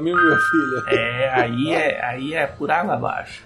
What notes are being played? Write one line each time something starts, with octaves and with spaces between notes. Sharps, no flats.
D#6 F6 G6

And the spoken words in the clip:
viu, minha filha? É, aí é, aí é por água abaixo.